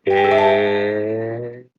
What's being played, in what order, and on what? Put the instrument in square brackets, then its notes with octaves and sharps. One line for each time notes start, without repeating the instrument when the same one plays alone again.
[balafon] G5
G#5
G#4
E5
A5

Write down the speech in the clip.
へえ。